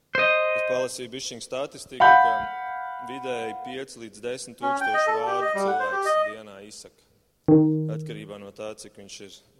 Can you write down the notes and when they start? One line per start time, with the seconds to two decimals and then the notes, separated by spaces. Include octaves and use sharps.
0.15 C5 D#5
2.00 F5 F#5 B5 G6
4.62 C#4
4.81 G5
4.94 D#5
5.07 A4
5.26 G4
5.41 D#5
5.54 G3
5.67 F#5
5.79 C5
5.92 G4
6.06 D#5
7.48 D#3